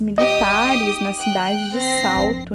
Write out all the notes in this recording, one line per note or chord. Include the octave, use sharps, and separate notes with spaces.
G4 D#5 D#6
G5 F#6
C4 A#6 C7